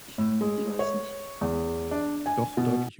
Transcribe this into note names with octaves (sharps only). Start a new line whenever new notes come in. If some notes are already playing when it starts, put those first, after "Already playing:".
A2
G#3
C#5
E2
D4
G#5
B2